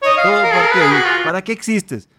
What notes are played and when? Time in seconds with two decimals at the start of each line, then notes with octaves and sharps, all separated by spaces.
0.02 C#5
0.05 D#5
0.18 F5
0.31 F5
0.43 A#4
0.52 G#4
0.61 A#4
0.71 B4
0.80 G#4
0.93 F#4
1.05 F4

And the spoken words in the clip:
todo parte de ahí. ¿Para qué existes?